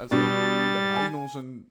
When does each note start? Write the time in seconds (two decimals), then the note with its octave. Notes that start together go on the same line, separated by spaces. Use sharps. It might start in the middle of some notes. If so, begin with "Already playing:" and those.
0.11 B2 G3 D4 A6
0.96 G#5